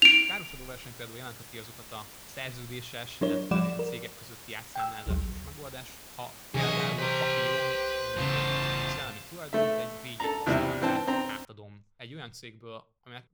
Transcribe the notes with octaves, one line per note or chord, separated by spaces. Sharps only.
D7 F7
F#3 D4 E4 A#4 C#5
F3 G3 D5 F#5 D6 E7
A#4
G5 E6
A1 D2 F#3
C3 E3 F#3 D4 G#4 C#5 D#5
G4 B4 C5 A#5
G1 E2 A2 C#3 F5 A5
A3 E5
A4 A#5
E2 C3 G3 E4
E3 C4 A5
C4 A#5